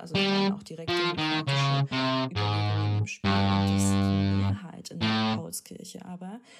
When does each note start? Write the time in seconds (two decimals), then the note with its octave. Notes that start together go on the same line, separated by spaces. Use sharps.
0.15 G3
0.88 F3
1.18 D#3
1.47 C#3
1.92 C3
2.36 G#2
3.25 G2
5.01 A2